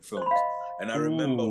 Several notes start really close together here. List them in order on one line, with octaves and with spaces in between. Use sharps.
C5 C6 B5 F5 D#5